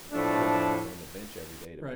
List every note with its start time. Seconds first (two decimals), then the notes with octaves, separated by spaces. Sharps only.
0.12 A2 F3 A3 D4